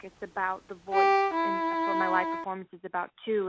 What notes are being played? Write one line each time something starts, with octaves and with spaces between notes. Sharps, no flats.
G4
E4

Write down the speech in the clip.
It's about the voice, and that's what my live performance is about too.